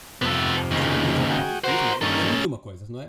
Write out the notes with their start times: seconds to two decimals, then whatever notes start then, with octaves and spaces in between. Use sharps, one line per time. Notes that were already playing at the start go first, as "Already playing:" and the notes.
0.22 F2 C3 B3 A4
0.71 D#2 C#3
1.30 F#4 G#4 G5
1.64 F#4 A#4 C5 F#5
2.01 G2 D#3 A#3 C#4 A4